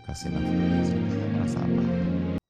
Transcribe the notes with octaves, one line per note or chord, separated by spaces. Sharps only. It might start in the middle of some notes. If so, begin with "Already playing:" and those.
Already playing: G5
F2 C3 F3 A#3 D#4
G#2 D#3 A#3 C#4
F2 C3 F3 A#3 C#5
C5
F2 D#3 G#3 C#4 C#5